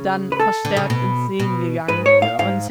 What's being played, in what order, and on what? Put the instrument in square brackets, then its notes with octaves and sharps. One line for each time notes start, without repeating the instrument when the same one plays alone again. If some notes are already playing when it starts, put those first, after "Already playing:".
Already playing: [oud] C#3
[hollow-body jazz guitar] B4
A4
[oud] D3
C#3
B2
B2
[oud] G#2 [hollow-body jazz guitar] B4
[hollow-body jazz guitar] C#5
F5
[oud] G#2 [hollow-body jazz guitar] F5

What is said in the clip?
dann verstärkt ins Sehen gegangen. Ja. Und ich